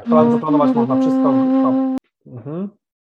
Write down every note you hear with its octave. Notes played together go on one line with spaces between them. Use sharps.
A#3
D4
C4
A#3
C4